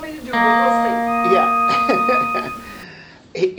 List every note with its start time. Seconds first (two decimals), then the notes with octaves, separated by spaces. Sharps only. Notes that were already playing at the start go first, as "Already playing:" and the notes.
0.33 A#3 D#5
1.08 D#6